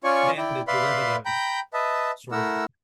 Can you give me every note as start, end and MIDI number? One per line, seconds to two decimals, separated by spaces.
0.04 0.31 61
0.04 0.31 65
0.04 0.31 73
0.04 0.31 74
0.04 0.31 80
0.04 0.31 85
0.37 0.61 64
0.37 0.61 74
0.37 0.61 79
0.68 1.16 71
0.68 1.16 74
0.68 1.16 76
0.68 1.16 77
0.68 1.16 83
0.68 1.16 84
1.26 1.60 79
1.26 1.60 82
1.26 1.60 83
1.26 1.60 91
1.74 2.11 71
1.74 2.11 75
1.74 2.11 76
1.74 2.11 81
2.32 2.65 57
2.32 2.65 64
2.32 2.65 70
2.32 2.65 78
2.32 2.65 88